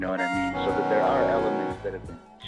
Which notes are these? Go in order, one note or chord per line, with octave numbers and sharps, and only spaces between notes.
F5 A#5
B2 D#3 F#3 B3 C#4